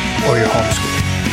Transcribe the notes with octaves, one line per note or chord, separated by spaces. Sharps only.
A4 E5 E6
F5 F6
E5 E6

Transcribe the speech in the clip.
or your homeschool.